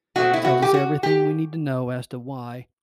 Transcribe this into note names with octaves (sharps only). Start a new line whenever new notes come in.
B2 A3 C4 F#4
E4
F#4
G4
F#4
G4